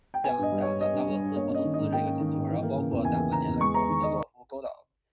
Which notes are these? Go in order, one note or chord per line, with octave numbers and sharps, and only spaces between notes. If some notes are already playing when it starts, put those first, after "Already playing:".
G5
B3 G#5
G2
D#5
G3
G2 C#5
B3 D#5
G2
G3
G2
A#3 C#5
C#4 D#5
D#3
G#2 D#5
A#3 G5
C#4
D#3
G#2
E3
A#3
C#3
E2
E3 G#5
A#3
C#3 A#5
E2
G#3 C#6
B3 A#5
D#3
D#5